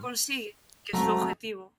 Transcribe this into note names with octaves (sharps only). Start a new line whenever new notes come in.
F#3 G#3 A3 C4 F#4 A#5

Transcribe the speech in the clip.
consigue, que es su objetivo,